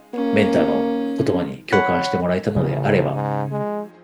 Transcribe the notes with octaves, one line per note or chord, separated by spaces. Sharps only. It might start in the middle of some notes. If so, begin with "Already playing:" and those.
A#3 C#4
C#5 F#5 B5
A1 C#3
G#2
G#3